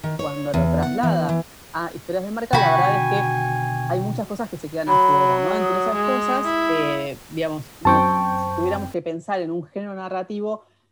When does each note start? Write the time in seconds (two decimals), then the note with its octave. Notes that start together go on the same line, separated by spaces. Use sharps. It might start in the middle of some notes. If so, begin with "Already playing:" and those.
0.03 D#3
0.19 C#5
0.54 E2
0.82 F#5
1.03 E3
1.29 E3
2.53 B2 D3 D#3 F#4 G5 G#5 B5
4.88 F#3 B5
5.61 D#6
5.96 G#3
6.45 E4
7.85 F#2 C4 G5 A5 C#6